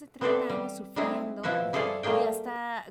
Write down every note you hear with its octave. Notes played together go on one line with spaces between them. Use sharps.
B3 C4 A4 C5 D5 E5
G3
G3 G#3 C4 D#4 E4 G#4
B2 F3 E4 B4 E5 F#5
E4 G#4 A4 C5 D5 F5
G3 A3 A#3 G#4 G5